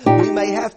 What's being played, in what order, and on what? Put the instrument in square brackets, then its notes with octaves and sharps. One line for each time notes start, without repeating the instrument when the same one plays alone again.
[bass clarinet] A#2 [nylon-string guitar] D#4 G4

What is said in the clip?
We may have